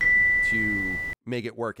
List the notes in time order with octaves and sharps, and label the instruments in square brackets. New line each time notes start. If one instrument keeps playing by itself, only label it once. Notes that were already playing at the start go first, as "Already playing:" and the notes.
[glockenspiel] B6